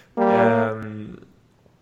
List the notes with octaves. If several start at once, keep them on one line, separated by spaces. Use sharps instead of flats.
G3 A#3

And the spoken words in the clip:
ehm,